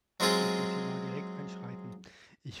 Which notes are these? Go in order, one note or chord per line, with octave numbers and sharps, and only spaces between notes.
F#3 G#3 C4 F4 G#4